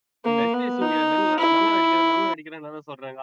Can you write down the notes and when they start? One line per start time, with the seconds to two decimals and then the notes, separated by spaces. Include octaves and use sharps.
0.24 A#3
0.53 B3
0.82 D#4
1.39 E4